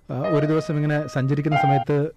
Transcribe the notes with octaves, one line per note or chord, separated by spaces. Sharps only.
D#5
F5
G5